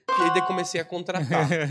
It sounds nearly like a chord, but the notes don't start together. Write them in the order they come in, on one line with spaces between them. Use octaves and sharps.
C5 D6 C#5 F#5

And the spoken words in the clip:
E aí comecei a contratar.